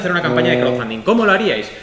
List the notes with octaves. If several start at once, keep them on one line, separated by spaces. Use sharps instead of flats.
B2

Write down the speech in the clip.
hacer una campaña de crowdfunding. ¿Cómo lo haríais?